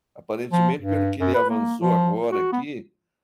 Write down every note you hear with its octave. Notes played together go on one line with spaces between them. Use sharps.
F3
G2
F#2
B4
A#3
F3
F#4
B3